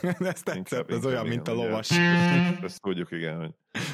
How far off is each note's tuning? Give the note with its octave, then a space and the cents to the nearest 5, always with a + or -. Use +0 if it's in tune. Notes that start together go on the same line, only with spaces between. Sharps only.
F3 -15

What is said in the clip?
ezt tetszett, ez olyan, mint a lovas. Ezt, ezt, ezt tudjuk, igen, hogy